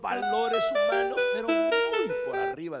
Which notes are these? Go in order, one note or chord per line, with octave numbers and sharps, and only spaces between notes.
B3
F#5
E5
D5
G4
B4
E4
A#4
A4
B4
G4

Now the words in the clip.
valores humanos, pero muy por arriba